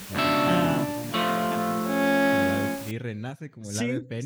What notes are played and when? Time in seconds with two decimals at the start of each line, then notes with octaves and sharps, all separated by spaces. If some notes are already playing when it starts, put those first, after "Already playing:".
0.15 C#2 B2 D4 E5
1.14 F3 A3 F4
1.89 C#4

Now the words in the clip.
Pues ah, como la de Fénix. Como la de sí, renace como la de Fénix.